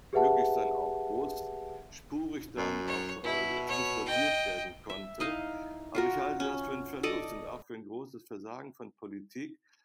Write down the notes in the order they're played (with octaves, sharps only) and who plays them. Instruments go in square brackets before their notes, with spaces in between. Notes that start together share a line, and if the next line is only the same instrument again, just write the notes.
[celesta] G4 G#4 B4 E5 F#5 A5
[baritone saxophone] F#2
[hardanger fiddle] C#5
[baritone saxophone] B2 [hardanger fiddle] E4
[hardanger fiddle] C#5
D#5 G5
[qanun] E5
D#4 E4 D#5 F5
F4 F#4 A#4
C#4
A4 D5 D#5